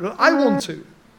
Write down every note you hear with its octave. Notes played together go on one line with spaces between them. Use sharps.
C#4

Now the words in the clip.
But I want to.